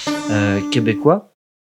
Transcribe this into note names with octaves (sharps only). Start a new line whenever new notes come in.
D4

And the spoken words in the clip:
euh, québécois